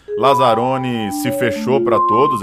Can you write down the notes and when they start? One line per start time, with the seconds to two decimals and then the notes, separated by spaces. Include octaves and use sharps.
0.08 G#4
0.25 B5
0.44 G5
1.09 D4
1.25 C#5
1.56 A3
1.72 F4
1.93 C6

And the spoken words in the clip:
Lazzaroni se fechou para todos.